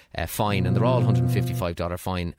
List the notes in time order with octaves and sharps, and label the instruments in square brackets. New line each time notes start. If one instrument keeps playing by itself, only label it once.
[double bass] B2 F3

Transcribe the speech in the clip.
uh, fine, and they're all hundred and fifty five dollar fine.